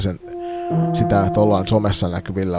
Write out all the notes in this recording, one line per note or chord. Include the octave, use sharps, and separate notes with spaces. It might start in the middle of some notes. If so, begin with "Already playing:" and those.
F4
E3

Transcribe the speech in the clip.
sen, sitä, että ollaan somessa näkyvillä,